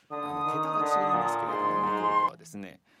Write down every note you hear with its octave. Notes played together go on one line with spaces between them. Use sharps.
D3 D#6
D#3
D3
A#2
G#2 C6
G#2